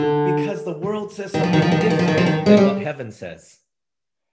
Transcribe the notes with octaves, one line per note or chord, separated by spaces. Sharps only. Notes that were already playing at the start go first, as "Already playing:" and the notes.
Already playing: D3
D#3
F3
D#3
F3
D#3
F3
D#3
F3
D#3
F3
D#3
G#3
G3